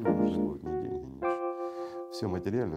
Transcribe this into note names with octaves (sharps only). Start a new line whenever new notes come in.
G#3 A#3 D4 F4 A#4
F#4
F4 C5 G5 D6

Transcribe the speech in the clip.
не нужны будут ни деньги, ничего. Все материально,